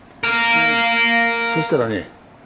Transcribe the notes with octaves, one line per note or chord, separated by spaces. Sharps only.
A#4 F5